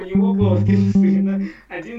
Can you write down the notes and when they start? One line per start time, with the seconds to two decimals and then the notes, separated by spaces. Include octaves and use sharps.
0.15 G3
0.41 G#2
0.68 G3
0.95 G3